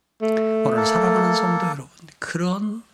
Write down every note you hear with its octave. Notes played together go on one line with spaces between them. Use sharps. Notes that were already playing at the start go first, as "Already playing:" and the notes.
A3
A#3 A4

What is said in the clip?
오늘 사랑하는 성도 여러분, 그런